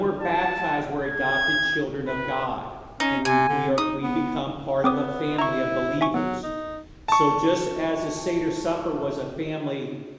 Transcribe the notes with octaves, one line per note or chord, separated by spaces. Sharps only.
A5
G#6
B4
C#4 D#4
C3 G#5
D3
D#4 D#6
B3
B3 C4 D6 D#6
E4 A#5 C#6
E5 G#5 C#6
F#3 B3
D#4
A5 C#6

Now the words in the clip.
we're baptized, we're adopted children of God. And we, we, are, we become part of a family of believers. So just as the Seder supper was a family